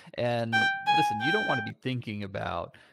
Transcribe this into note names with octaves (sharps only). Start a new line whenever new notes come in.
G5
G#5
G5